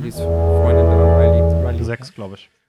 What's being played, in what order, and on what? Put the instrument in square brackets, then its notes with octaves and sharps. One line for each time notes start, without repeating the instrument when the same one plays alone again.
[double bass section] E2 [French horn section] A2 G#4 D5